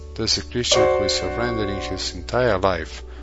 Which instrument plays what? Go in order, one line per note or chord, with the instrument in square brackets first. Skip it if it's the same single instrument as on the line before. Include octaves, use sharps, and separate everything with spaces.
[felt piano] F#4 C5 D5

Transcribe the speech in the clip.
there's a Christian who is surrendering his entire life